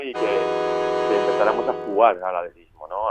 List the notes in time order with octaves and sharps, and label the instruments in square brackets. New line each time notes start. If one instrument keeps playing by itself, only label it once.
[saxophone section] F#2 E3 D#4 G4 G#4 F#5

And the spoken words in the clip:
Y que, que empezáramos a jugar al atletismo, ¿no?